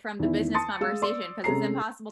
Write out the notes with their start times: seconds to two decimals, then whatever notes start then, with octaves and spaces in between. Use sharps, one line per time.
0.19 E2 D#3 E4
0.54 A5 C6 D#6 A6 C#7
0.81 G#3 F5 E6
1.02 D5 C6
1.44 C3 G#3 C#4 A4 A#5 C7